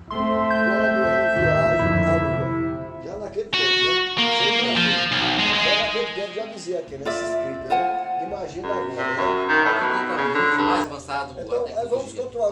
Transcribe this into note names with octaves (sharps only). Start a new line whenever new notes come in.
A3 C4 E5 C6
G6
D#2 A2 D#3
F2 D3 E4
C3
F#4
A#3
F3
B1
G#3
G#3
F4 D5 E5
F4 C5 F#5 G#5
F#2
C3
F#2
D#3
A2
B2
C#3
D3
G2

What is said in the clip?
quando em viagem à Lua. Já naquele tempo, né? Você imagina. Já naquele tempo já dizia aqui nessa escrita, né? Imagina agora, né? Ah, hoje em dia está muito mais avançado Então, a é, vamos continuar.